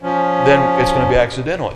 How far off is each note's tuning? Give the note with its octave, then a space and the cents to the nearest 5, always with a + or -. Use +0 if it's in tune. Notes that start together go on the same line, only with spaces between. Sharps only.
F3 +15 C#4 +15